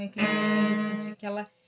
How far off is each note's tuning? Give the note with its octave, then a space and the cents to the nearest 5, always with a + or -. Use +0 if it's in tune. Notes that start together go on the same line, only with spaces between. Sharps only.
D#3 +0 G#3 +35